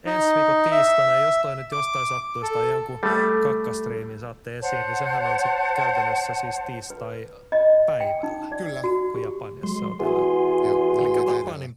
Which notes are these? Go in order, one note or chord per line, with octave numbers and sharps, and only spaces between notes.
D#4
E5
D6
A4
G3 A3 A4
C5 C#5 F#5 A5
B4
D#5
G5
D#4
D5
F#4
G4
F#3 G#3 C6
E2 F#4 G#5 C6